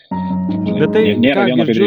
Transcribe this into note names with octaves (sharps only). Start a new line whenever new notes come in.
F#2 A#5
F#2
G#2
G#3
D#4
G#2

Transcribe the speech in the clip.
Žinai, bet tai nėra vieno girdžiu...